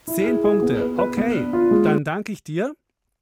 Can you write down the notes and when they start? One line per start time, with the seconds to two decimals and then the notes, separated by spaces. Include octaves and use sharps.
0.08 E4
0.26 G#4
0.44 G#4
0.62 B3
0.81 B4
0.99 B4
1.17 B3
1.35 D4
1.53 F4
1.71 G#3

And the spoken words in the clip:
Zehn Punkte, okay. Dann danke ich dir